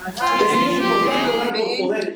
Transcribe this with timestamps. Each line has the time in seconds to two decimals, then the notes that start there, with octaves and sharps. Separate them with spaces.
0.22 F4
0.52 F4
0.80 G4
1.09 G#4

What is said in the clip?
Es muy importante orar por poder.